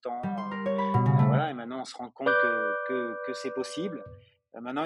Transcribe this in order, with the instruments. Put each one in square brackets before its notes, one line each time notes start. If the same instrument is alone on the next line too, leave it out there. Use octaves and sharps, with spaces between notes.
[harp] G3
C6
A#4
C#5
B5
B2
C#3
A3
[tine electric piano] B4 D5 D6 F#6 G6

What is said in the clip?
temps. Euh, voilà, et maintenant, on se rend compte que, que, que c'est possible. Euh, maintenant,